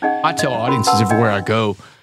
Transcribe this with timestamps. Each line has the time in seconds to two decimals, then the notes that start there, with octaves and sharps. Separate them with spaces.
0.02 C#4 D#4 G#4 D#5 F#5
0.39 D#5
0.67 C#4 F#4 A#4 B5
0.87 B4 F#5 A5 C6 E6
1.10 D4 D#5 G5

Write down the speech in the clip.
I tell audiences everywhere I go,